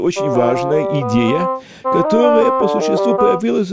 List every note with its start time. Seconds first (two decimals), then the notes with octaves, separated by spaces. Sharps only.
0.16 G3
0.35 F3
0.54 F3
0.72 G3
1.01 B3
1.29 C4
1.85 C4
2.05 D#4
2.23 D4
2.42 C4
2.61 D3
2.80 D#3
2.98 G3
3.18 B3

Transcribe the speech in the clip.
очень важная идея, которая по существу появилась